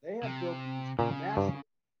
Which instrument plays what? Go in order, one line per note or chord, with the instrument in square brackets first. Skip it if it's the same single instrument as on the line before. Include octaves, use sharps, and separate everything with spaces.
[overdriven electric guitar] C3
[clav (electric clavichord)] A#2 [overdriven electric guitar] C#3
[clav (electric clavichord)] G2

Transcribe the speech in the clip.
they have built these massive,